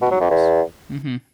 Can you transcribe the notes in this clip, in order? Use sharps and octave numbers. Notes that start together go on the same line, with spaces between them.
B2
F#3
F2
E2